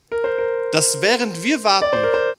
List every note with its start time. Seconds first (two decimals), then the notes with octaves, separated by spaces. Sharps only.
0.12 A#4
0.24 C5
0.38 A#4
1.82 D5
1.93 C5
2.03 A#4
2.14 C5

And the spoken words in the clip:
dass während wir warten,